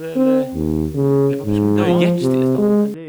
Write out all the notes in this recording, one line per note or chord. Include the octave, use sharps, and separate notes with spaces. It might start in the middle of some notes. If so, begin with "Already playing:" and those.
C4
D#2
C#3
G#2
F3
C3
G#3